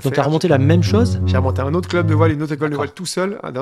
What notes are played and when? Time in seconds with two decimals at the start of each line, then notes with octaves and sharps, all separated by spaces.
0.50 G#2
0.86 F#2
1.21 F#2
1.92 G#2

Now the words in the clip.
Donc, tu as remonté la même chose? J'ai remonté un autre club de voile, une autre école de voile tout seul, d'un